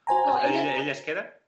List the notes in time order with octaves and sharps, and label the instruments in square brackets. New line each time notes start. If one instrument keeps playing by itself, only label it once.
[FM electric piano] F#4 C5 G#5 A#5